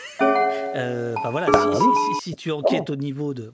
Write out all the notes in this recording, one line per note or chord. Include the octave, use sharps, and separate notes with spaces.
C#4 G#4 C#5 E5
F#5
A5
D4 G#4 B4
B5
A5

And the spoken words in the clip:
Euh, Enfin voilà, Ah si, oui. si, si- si tu enquêtes au niveau de.